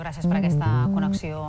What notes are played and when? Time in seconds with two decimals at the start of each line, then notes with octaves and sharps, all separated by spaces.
0.24 F3
0.33 G3
0.43 F3
0.52 D3
0.66 A2
0.73 B2
0.86 G3